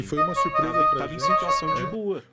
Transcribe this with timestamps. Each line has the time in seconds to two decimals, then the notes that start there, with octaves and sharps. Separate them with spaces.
0.18 D#5
0.36 C#5
0.54 D#5
0.73 D#5
1.22 C#5
1.30 D#5
1.48 C#5
1.67 C#5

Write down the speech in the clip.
E foi uma surpresa tava, pra tava gente. em situação de é, rua.